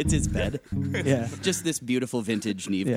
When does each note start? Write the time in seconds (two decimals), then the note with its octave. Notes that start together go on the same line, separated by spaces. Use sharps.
0.05 D1 D2 G2 D#3
0.72 G2 C#3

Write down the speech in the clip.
it's his bed. Yeah. Just this beautiful vintage Neve Yeah.